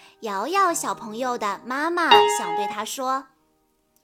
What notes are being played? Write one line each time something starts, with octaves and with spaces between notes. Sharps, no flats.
G#4 A#5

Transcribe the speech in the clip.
瑶瑶小朋友的妈妈想对他说